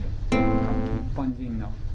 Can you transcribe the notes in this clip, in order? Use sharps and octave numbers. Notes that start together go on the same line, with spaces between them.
A2 G#3 B3 C4 C5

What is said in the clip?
日本人の